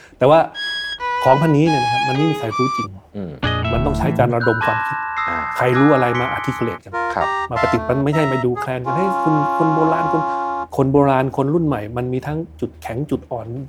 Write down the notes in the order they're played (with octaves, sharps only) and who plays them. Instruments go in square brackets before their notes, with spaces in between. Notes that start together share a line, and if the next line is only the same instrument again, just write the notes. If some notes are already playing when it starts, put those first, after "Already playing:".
[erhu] G#6
B4
G#5
G#4
D6
[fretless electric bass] F2 A#2 [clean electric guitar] D4 G#4 D#5
[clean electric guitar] A2 E5
[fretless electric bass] D1 D3
E3
A#2 C#3 A#3
[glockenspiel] B5 E6 F#6 G6
A5 C6 D6 G#6 A#6 E7
D#6 E6 A#6 C7
G#5 D6 E6 F#6 G#6 A#6
C6 B6 C#7 D7 G7
[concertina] F4 A#4
G4 A#5
E5 F5 A5 C6
A3
E5 A#5
G#4
[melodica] C#4 F4